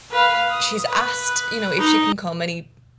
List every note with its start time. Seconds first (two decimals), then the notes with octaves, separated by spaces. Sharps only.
0.11 B4 F5
0.51 D#6
0.88 B4
1.78 D#4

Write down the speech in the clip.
She's asked, you know, if she can come, and he